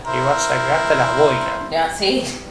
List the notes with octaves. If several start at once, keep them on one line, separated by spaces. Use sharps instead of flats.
E4 A#4 C5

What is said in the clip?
Y vas a sacar hasta las boinas. Ya, sí.